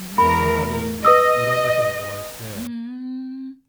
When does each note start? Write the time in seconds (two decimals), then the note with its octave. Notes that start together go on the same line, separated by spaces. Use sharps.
0.18 E2 A#4 B5
1.05 B4 D#5 D#6 E6